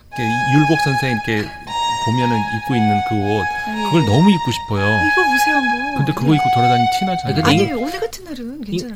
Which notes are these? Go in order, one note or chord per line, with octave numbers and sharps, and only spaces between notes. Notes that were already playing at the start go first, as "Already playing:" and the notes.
G#5
A#5
G#5
F#5
G#5
A#5
G#5
F#5
F5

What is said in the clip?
이게 율곡 선생 이렇게 보면은 입고 있는 그옷 아, 예. 그걸 너무 입고 싶어요. 아, 입어보세요 한번. 근데 그거 입고 돌아다니면 티나잖아요. 근데 아니 임- 오늘 같은 날은 괜찮아요.